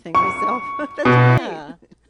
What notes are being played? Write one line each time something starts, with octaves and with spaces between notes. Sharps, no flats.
C#6
B2